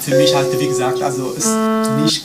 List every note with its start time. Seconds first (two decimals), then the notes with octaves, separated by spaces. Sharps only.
0.11 F#4 C5
1.41 A3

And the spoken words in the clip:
für mich halt, wie gesagt, also ist nicht